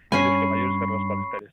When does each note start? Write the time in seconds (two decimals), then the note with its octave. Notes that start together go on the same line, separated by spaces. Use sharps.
0.12 G2 C#4 G#5 B5 C#6 C7